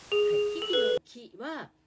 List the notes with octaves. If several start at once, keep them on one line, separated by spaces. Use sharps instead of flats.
G#4
A4
B4